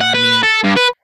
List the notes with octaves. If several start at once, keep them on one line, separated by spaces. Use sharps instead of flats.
F#5
B4
A4
G2
B4